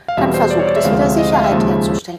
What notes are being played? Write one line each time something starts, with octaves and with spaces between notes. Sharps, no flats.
F5
E2 B2 G3 E5
C5
D5
C#5
D5
E5
D2 C3 F3 G#3 F5
E5
D#5
F5
E5
D#2 C#3 F3 G#3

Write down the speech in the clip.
dann versucht es wieder Sicherheit herzustellen.